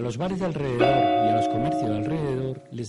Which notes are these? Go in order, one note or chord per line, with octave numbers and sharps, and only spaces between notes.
D#4 F#4 C#5 E5 F5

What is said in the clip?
los bares de alrededor y a los comercios de alrededor les